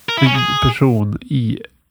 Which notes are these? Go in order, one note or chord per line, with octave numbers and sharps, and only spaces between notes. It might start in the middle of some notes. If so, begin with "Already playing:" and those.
A#4
E4
C#4
G#4